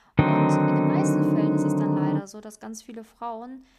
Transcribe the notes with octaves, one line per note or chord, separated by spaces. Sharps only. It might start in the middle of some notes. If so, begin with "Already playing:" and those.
D3 D#3 F#3 C4 D#4